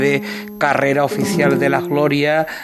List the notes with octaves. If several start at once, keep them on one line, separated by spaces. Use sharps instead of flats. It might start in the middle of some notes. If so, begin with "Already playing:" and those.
Already playing: G#3
G#3
G3
F3
F3